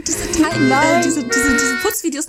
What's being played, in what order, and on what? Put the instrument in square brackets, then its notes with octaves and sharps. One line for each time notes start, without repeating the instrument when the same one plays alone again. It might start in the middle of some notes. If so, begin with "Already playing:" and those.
[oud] G#2
[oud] D2 B2 [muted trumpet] C5
[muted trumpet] F#4 [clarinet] A#4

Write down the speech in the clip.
diese Tiny, Nein. äh, diese, diese, diese Putzvideos